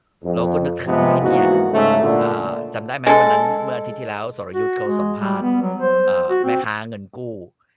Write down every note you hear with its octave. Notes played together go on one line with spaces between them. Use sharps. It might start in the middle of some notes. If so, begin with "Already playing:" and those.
F2
C3 F3 G#3 B3 C4
E2 G#2 A#3 F#4
G#2 C#3 A3
A#2 D3
G#3 A4
F#4
G#3
G3
B3
F#3
C5
F#4
C4